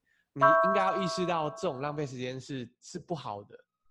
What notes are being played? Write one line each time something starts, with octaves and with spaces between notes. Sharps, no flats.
E5 B5 C#6 E6 G6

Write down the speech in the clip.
你应该要意识到这种浪费时间是是不好的，